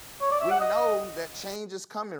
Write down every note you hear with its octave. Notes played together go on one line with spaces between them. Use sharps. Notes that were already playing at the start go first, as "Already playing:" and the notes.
C#5
D5
E5
F#5
D#5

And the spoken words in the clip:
we know that change is coming.